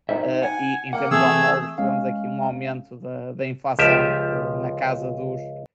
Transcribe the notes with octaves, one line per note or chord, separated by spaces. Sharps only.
D#4 C5 E5
F#5 G#5
A#3 F#5
E3 A3 C4 G#4 A4 E6
G#3 C#4 F5
C#2 F3 G4 E5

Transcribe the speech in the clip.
uh, e, em termos homólogos, tivemos aqui um aumento da, da inflação uh, na casa dos